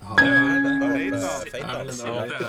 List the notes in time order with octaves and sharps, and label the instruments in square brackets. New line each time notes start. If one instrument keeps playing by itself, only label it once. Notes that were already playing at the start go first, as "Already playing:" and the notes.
[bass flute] C#4 [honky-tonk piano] G#6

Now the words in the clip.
er. Reitan.